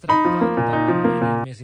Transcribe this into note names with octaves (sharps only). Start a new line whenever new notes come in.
D#4 B5
F3
A#3
A#2
D#4
F3
A#3
A#2